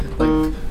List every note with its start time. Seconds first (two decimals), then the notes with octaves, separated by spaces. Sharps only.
0.20 D#3